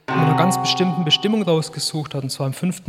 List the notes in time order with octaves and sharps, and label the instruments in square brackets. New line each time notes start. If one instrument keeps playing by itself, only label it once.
[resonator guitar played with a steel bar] C3 F#4 G#4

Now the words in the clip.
mit einer ganz bestimmten Bestimmung rausgesucht hat, und zwar im 5.